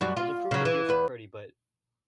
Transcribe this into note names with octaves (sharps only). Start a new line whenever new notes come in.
F#2 G3 F#4
F4
C#3 F#3
E3
E2 B4